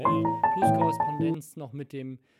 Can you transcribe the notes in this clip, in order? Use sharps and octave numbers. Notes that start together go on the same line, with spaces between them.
A2 E3 C6
A#5
A5
A2 E3 G5
A#5
A5
E3